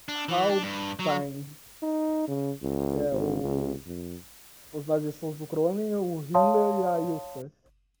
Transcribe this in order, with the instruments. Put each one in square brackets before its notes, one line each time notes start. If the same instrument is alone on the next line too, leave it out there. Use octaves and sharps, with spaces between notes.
[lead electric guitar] D4
E3
D4
G2
F#3
[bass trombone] D#4
C#3
C#2
G#1
C#2
F2
[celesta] C#5 F5 A5 C6 D#6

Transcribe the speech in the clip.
Halpstein. É, o, os nazistas do Cronen, o Himmler e a Ilsa.